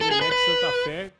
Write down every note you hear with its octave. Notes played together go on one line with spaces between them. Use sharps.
A4
G#4
B4
B4